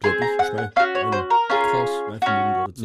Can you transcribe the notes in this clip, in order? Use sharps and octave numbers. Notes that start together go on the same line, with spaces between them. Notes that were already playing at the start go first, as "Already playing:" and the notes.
C4 F4 G#4 C6
A#5
F#5
F#5
C#4 F#4 F5
C#5
C5
A#4
C#4 F4 G#4
C#4 F#4